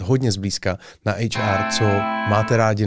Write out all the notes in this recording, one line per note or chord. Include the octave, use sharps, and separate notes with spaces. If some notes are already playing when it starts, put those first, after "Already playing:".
A3 C4 E4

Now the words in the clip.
hodně zblízka na HR, co máte rádi